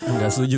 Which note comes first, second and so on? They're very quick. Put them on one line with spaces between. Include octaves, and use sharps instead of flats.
E4 D#4 G4 F5